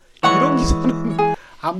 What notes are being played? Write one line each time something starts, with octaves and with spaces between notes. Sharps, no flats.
E3 G#3 C#5 F#5 C#6
G#4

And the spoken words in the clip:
이런 기사는 안